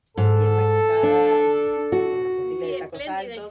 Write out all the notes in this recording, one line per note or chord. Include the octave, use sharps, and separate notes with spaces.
G#2 A4
D4
F#4